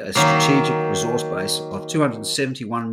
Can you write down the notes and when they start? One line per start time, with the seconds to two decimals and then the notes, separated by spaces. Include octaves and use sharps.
0.15 D#3 F#3 A#3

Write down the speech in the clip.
a strategic resource base of 271